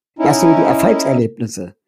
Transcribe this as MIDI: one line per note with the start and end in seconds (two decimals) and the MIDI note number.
0.19 1.17 61
0.19 1.17 63
0.19 1.17 64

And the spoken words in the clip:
Was sind die Erfolgserlebnisse?